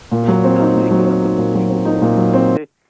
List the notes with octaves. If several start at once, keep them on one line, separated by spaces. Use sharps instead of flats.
A#2
F#3
C4
D#4
A#2
F#3
C4
D#4
A#2
F#3
C4
D#4
A#2
F#3
C4